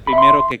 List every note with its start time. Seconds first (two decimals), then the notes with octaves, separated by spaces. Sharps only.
0.07 B5
0.13 E5
0.18 C6